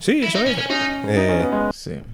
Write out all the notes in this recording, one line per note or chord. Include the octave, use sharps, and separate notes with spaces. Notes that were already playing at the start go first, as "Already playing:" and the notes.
E4
D#4
C#4
C#4
C#4 D#4
D#4
C#4
B3
G#3